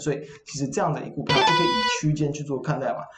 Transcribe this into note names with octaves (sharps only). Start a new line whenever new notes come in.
B4
G4
A5
B4